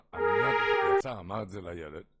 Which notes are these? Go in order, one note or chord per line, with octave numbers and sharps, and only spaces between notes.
G#4 A#4
G#4
G4